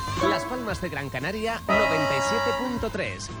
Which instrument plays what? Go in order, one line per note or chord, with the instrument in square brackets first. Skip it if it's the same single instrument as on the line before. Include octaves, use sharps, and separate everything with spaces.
[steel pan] E4 C#5 C#6
[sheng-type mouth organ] C#4 A#5 B5 [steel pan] D#5 E5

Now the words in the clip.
Las Palmas de Gran Canaria 97.3.